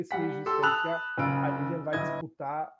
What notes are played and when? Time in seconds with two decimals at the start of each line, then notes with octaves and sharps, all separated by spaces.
0.11 G3 F#5 B6
0.46 G4 A4 C6 E6
0.62 A5 B5 D#6 E6 F#6 F7
1.18 F#1 C#3 F4 D7
1.93 G1 E4 D#5 G#6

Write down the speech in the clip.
esse registro aí que a a Lilian vai disputar